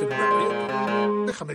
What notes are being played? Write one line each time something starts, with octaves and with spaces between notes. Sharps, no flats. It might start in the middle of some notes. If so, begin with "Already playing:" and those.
Already playing: G#3
C3
A#2
A#2
C3 G#3
A#2